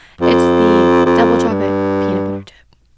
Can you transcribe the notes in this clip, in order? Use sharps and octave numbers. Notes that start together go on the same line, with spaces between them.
F2
F2
G2